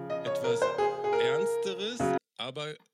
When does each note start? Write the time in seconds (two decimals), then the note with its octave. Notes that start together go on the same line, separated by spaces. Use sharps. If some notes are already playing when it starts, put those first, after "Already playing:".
Already playing: C#3 F3
0.10 D#5
0.27 C#5
0.44 A#4
0.62 C5
0.78 G#4
1.04 G#4
1.13 A#4
1.99 C#3 F#3